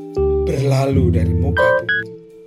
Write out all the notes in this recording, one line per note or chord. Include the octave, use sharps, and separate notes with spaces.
D2 G4
C3
E2 G2
C5 D5 B5 G6
F#6 G#6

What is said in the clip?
berlalu dari muka bumi,